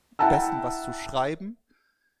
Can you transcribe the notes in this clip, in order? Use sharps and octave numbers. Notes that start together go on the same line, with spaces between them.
E4 F#5 G5 A5 A#5 E6